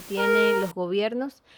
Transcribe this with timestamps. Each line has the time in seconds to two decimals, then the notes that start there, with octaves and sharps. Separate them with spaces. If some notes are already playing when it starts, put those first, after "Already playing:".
0.18 A#4